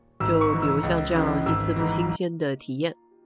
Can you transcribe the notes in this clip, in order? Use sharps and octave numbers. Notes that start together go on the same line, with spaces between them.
G#1 E6
C#6
G#2 E3
E6
C#2
C#3 E3
G#1 E6
G#2 E3